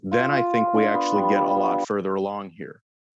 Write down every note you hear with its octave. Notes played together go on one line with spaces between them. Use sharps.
F4
F4
F4
D4
B3
G3
G3
B3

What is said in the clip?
Then I think we actually get a lot further along here.